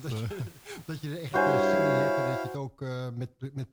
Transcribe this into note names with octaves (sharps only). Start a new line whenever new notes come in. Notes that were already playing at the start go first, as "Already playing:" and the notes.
G2 E4 F#4 C5 C#5 F5 G#5